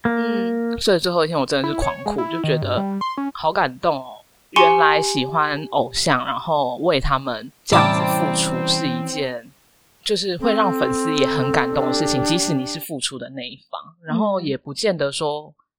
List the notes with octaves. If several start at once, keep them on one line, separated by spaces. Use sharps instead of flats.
A#3
E4
C#5
G#3
E4
D#3
G2
G3
C6
C#4
G4 G#5 C6 C#6 C#7
A2 C3 E3 G3 C4 C#4 A5 D6
C4 A4
D4 G4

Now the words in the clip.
嗯所以最后一天我真的是狂哭，就觉得好感动哦。原来喜欢偶像，然后为他们这样子付出，是一件就是会让粉丝也很感动的事情。即使你是付出的那一方，然后嗯也不见得说